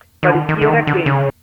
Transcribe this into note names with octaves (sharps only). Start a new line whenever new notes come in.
D#3
D3
D#3
D3
D#3
D3
C#3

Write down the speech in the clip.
pareciera que